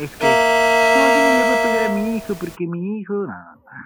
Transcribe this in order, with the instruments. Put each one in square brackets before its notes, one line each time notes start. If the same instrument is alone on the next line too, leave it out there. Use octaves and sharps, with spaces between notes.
[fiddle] A#3 E5